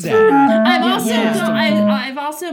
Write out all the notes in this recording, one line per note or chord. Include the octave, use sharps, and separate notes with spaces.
A4
C#4
A3
B3
B3
A3
A3
A3
G#3